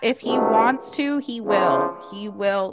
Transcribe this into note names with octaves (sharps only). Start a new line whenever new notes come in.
C#2 C3 D#3 F#3 A3
E2 C#3 F3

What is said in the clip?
If he wants to, he will. He will.